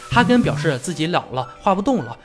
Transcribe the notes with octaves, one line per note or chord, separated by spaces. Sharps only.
C3
F3
G#3
C4
D3